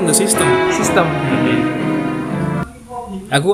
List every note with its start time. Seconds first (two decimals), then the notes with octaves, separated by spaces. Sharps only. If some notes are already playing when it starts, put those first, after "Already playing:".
Already playing: F#3 A3 C4 F4 G#4
0.32 E2 C#3 E3 G#3 E4 F#4
0.81 E2 C#3 E3 G#3 D#4 F4
1.30 C3 D#3 G3 B3
1.79 C3 D#3 G3 B3 D#4 F4
2.28 G2 D3 F3 D4 E4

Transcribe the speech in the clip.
udah sistem. sistem jadi Aku